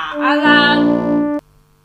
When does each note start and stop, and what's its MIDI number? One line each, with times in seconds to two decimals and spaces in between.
0.14 1.37 62
0.45 1.22 34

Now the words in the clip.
阿拉